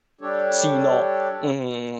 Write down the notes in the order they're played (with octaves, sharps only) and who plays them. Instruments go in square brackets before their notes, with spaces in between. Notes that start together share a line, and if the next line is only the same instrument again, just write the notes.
[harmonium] G3 D4 G4 A4 C#5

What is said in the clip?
sì, no, mm,